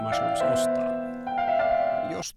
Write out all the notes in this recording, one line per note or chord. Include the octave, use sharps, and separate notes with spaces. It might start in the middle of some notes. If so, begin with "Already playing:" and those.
Already playing: E3 E5 G5 E6
D5 F5
B2 B3 C5 E5
G5
F5
E5
D5 F5